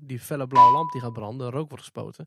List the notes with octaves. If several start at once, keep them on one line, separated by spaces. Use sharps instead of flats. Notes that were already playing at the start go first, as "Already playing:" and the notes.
B5